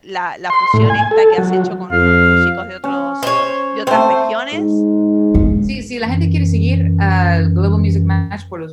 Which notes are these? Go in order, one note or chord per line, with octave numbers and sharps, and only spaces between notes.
C6
A2
G#5
A4
F#3
F2 F5
C#4
C5 C#5
A3 C4 C5
G#2
G1 G#3
F#2 E3